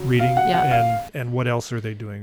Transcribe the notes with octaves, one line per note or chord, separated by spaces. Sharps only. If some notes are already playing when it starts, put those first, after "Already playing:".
Already playing: C#3 F#3
F5
F#5
F#5
F5